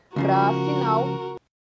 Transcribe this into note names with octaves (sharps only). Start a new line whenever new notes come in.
C#2 C#3 F3 F#4 A#4